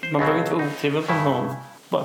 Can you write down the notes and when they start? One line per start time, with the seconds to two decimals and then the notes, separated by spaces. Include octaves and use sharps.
0.03 C5
0.19 C#2 B2 F#3 C4
0.59 D#4
1.08 G2 C#3 E4